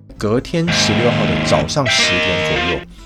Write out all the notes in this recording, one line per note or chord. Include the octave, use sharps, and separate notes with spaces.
D#2 G#2
E5 G5
A#3 D#5
F3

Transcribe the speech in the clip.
隔天十六号的早上十点左右，